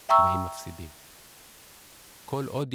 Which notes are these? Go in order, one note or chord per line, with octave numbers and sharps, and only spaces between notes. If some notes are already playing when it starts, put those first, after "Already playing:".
E5 G5 A#5 C#6 E6